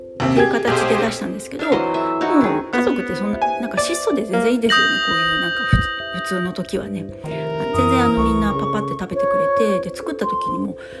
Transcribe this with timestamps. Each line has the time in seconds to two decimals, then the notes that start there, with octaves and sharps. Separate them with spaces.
0.20 D#2 C3 C4
0.37 G4 G#4 G#6
0.67 B1 G4 G#4 C5
1.59 D4 E5 F5
1.72 E3 F#3 C5 D#5
1.94 E5
2.21 D#4 E4 F#4
2.41 D#3 G#4
2.73 B3
3.42 G#5
3.77 D5
4.33 A#3
4.69 D#6 G6 A#6 F#7
6.74 G2
7.24 F1 D#3 A#4
7.74 F#2 E3 D#6
8.17 C2 C#6
8.50 C#3 G#4
9.14 C#5
10.23 C6